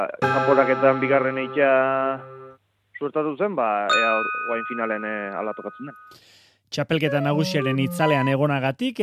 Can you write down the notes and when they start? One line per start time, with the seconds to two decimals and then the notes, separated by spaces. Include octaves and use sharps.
0.22 C3 G#5 G6
3.90 D#6 F#6 D#7
7.06 C#5
7.20 E5
7.32 F#3
7.59 G4
7.76 F3
8.00 B5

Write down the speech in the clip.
kanporaketan bigarren eitea suertatu zen, ba, ea, guain finalen e, alatokatzen den. Txapelketa nagusiaren itzalean egonagatik,